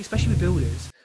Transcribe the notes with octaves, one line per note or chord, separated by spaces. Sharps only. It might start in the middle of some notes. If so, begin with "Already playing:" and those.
E1 E2 A#2 C#3